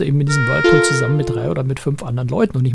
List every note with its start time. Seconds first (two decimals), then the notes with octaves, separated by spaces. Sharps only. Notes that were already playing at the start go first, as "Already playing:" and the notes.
0.29 A#4
0.64 F4 A4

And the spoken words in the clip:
du eben in diesem Whirlpool zusammen mit drei oder mit fünf anderen Leuten und nicht